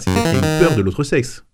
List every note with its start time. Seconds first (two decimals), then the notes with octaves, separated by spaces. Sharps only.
0.07 F#2
0.16 A#3
0.25 E3
0.34 C3
0.43 D#3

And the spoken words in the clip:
C'est-à-dire qu'il y a une peur de l'autre sexe.